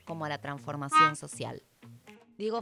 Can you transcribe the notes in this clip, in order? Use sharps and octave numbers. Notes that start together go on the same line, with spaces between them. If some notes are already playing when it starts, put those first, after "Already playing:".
D#4